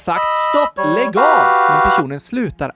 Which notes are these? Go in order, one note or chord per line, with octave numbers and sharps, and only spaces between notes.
D#5 B5 E6
G3 C#5
F#4 G4 B4 F5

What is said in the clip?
sagt “stopp, lägg av” men personen slutar